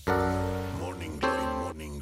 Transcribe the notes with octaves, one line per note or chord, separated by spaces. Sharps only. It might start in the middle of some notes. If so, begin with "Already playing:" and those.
F#2 A4 A#4 D5 F#5
C4 G4 A4 C5 C#5